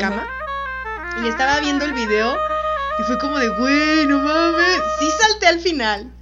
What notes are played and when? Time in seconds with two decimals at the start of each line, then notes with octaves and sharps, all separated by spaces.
0.09 A#4
0.28 C5
0.40 D#5
0.47 C#5
0.66 C5
0.84 A4
0.97 D#4
1.03 F4
1.22 D#4
1.36 F4
1.50 A4
1.64 F#4
1.78 F4
1.92 A#4
2.07 C5
2.20 C#5
2.35 D#5
2.49 D#5
2.63 D#5
2.77 C#5
2.91 D#5
4.53 D#5
4.60 C#5
4.72 C#5
4.79 D#5
4.97 D#5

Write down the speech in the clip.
cama y estaba viendo el video y fue como de, güey, no mames, sí salté al final.